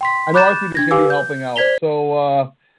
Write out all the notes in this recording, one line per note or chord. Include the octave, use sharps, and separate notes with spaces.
G5 C6 B6
B5 D6 F#6 G6 A6 E7
D4 G#6 A#6
G4 B4 F5 G#5 D6 E6
G6
C5 D5 G#6 B6 F7 G7